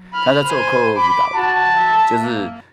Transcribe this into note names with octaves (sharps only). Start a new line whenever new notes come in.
B5 F6
C5 G#5
B5 D6
F#4 A5
E5
A#3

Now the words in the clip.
他在做课后辅导的，就是